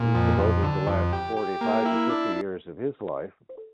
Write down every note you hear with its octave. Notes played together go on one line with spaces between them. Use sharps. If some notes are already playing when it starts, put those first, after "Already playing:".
Already playing: A#2
F2
F2
D3
F2
G4
G4
A#3
E4
D4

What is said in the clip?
He's devoted the last 45 to 50 years of his life